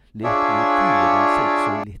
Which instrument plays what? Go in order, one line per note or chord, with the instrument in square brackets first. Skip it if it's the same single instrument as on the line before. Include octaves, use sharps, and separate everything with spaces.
[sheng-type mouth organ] D4 F4 G#4 C#5 D5 E5